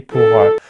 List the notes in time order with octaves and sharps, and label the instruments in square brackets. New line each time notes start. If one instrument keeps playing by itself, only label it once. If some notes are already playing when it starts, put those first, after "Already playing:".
[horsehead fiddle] A4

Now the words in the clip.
pour euh,